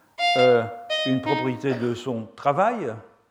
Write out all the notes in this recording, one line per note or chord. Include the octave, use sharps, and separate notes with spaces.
F5
D#5
D#4